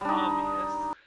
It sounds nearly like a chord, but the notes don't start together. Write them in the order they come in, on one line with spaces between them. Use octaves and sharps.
G3 D4 D#4